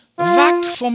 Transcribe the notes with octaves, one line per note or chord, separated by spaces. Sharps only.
F4